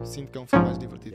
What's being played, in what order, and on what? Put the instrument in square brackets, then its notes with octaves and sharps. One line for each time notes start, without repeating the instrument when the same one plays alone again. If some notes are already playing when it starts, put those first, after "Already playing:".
Already playing: [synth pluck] A#1 A#2
A#1 G#2 F3 C#4